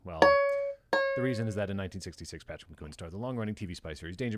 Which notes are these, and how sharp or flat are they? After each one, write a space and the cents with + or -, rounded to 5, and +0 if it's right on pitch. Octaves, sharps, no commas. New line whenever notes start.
C#5 +20
C#5 -30